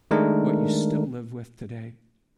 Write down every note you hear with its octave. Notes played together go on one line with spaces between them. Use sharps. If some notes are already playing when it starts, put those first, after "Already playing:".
D#3 G#3 A3 D4 A#4